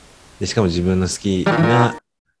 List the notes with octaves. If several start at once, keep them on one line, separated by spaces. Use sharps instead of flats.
G3
A#2
E3
A#2